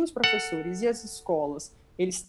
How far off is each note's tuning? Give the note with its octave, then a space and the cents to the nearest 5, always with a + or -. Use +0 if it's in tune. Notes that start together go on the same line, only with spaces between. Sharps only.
A4 +25 F#5 +0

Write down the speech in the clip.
os professores e as escolas, eles